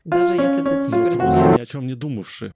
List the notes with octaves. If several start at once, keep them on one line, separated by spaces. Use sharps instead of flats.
F4
C#4
C#4
F4
F2 D#3 F#3 A3 C4 F#4